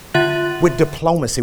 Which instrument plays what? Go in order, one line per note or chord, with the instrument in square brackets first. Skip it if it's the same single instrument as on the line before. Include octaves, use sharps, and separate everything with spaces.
[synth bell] D3 F4 E5 F#6 A6 F#7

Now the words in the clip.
With diplomacy.